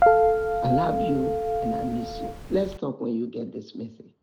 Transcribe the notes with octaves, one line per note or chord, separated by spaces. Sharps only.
A4 F5